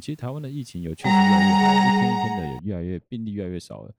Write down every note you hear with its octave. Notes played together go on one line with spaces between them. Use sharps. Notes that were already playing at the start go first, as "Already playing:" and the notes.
G3 G#4 F#5 A#5